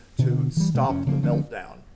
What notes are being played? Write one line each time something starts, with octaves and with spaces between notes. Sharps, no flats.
B2 D3
E3 G3
B2 D#3 G#3 B3
F1 F2 C#4
F#1 C#3 F3 A#3
D3 F3 A3 C4